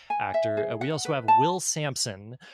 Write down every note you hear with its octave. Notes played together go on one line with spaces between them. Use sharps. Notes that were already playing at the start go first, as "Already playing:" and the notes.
G#5
E5
G#4
F#5
B4
A5